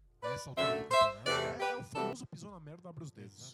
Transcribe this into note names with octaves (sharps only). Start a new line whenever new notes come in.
B4 D5
F#2 D3 A3 C5 E5
C5 E5
E2 C3 E3 A3 B4 D5
G4 B4
C3 E3 G3 F#4 A4